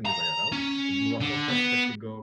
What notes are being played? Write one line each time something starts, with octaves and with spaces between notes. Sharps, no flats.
A#5
C#4
D3
B3